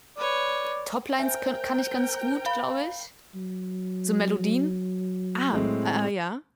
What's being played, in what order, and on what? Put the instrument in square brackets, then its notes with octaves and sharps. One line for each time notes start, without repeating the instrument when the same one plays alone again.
[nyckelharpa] B4 C#5 [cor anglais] D5
[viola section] A#4 G5 [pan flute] C5 [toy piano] E5 G#5
[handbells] F5 [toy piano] B5
[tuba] F#3
[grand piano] A2 G#3 C4